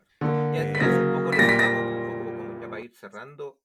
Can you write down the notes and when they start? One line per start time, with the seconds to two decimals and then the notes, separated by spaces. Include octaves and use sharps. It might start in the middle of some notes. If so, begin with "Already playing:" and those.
0.21 D3 A#3
0.75 B6
0.80 C#3 F#3 A#3 A#6
1.32 B6
1.39 A#2 G3 A#3 A#6
1.49 B6
1.59 A#6